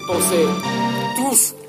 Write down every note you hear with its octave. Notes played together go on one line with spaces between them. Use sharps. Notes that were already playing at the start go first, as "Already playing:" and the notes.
Already playing: D6
G2 F#3 A3
C3 G3 A#3 A#5